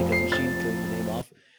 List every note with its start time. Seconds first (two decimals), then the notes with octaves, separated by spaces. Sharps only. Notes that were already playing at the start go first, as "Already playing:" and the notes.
Already playing: F1 F2 F3
0.12 C7
0.32 A6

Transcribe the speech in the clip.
Against the Machine, killing the name off.